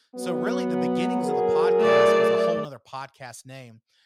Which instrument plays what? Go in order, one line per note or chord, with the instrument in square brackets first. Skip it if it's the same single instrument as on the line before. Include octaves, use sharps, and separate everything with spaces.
[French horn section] F#3 B3
F#3 G#4 A#4
[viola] A3 D5